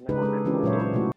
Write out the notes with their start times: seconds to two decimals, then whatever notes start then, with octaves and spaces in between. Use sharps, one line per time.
0.09 C#3 G#3 D4 D#4 G4 B4
0.22 G#3 G#4 A4
0.45 E3 A#3 C#4 D4 F4 G4
0.63 A#2 F#3 G#3 C5 C#5 E5
0.80 D4
0.93 C3 A3 E4 F#4